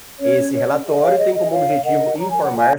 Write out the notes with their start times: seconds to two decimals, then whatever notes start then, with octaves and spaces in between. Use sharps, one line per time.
0.20 C#4 C#5
0.36 C#4
0.53 C#5
0.69 C#4
0.85 G#4 D#5
1.01 G#4 C#5 F5
1.18 G#4 D#5
1.34 G#4 D#5
1.51 F4 C#5 F5
1.68 C#5
1.83 A#4 D#5 F#5
1.99 A#4
2.16 C#5 A#5
2.30 A#4 G#5
2.43 F#5
2.49 F4
2.57 F5 G#5